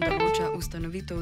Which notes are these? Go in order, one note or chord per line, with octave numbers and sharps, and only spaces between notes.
E4
G4
A4